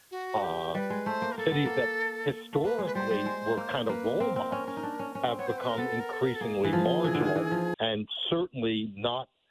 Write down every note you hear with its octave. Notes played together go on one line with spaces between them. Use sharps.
F#4
G4
G3 B4
G#3
A3 C5
A#3
A#4
A#3 A4
B3
A#3
A3
A#3 B4
G#3
B4
G3 C5
G3
G#3
A#3
C5
A#3 B4
C4 A#4
C4
C#4
C#4
D#4
D4
C#4
C#4
C4
B3 C#5
C4 C5
B4
A#4
B3 A4
A#4
A4
A#4
A4
A#3 G#4
E3
F3
E3
D3
D#3
E3
F3